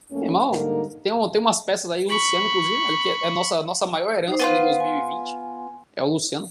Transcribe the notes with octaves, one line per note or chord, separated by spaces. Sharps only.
F2 A3 A#3 C#4
G#2 D3 G3 A#3 D#4 A#4
B5 C#6
D#4 C5
B3 D4 F4
G#5